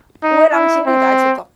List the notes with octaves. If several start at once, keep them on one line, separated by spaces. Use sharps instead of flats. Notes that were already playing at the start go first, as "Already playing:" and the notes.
D#4
E4
C4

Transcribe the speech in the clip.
有诶人生理就爱出国。